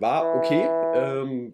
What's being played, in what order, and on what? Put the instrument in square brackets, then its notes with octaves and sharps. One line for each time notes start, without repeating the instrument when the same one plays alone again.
[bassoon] E3